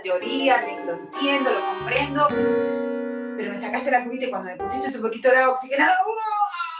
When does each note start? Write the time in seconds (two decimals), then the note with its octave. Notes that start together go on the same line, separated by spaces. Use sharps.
0.21 D4 F4 G#4 A#4 C#5
0.39 F5 A5
0.61 D#4 G4 C5 A5
0.77 D4 G4
1.13 D#4 F#4 G4 G5 C#6 D6 A6
1.81 D2
2.30 B3 C#4 A#4
4.59 G4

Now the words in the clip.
teoría, lo entiendo, lo comprendo, pero me sacaste la curita y cuando me pusiste un poquito de agua oxigenada,